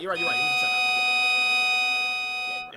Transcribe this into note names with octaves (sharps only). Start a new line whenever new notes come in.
F#5 D#6